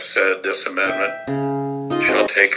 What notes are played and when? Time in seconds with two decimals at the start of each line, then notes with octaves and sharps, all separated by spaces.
0.86 E5 G5
1.27 C#3
1.90 D#4 F4 D#5
2.08 G#3 C4 F#4 A4